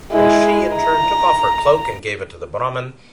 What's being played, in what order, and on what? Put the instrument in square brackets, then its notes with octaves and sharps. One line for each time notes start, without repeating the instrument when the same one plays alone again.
[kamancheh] G#3 E4
A#5